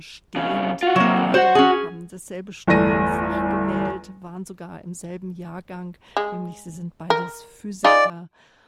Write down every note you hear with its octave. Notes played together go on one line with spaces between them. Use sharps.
B1 C#3
F4 F#4
B1 C3 F#3 A#3
F#4 C5 F#5
C#4 G#4
G1 E2 A3 D5 A#6 D#7
G#3
A#4
D#4 F4 G#4 D5